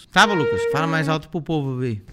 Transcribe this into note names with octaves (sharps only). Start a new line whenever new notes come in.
A#4
C#4